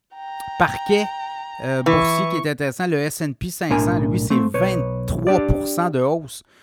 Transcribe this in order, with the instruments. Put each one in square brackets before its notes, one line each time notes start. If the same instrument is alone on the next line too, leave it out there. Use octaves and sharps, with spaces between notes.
[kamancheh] G5 A#5
[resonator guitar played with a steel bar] E3 [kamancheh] C#6
[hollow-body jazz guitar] B1 A2 D4 A#4 G#5
A3 C4
B1 B4 C#5
D4 G4 D5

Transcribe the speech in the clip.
parquet euh, boursier qui est intéressant, le SP 500, lui, c'est 23% de hausse